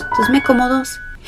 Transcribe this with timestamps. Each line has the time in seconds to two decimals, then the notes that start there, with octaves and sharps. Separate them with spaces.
0.01 F#6
0.12 B5
0.23 G#6
0.33 C#7
0.44 F#6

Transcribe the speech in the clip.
Entonces me como dos.